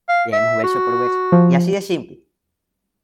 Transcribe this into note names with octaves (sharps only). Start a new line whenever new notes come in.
F5
E5
F#4
F3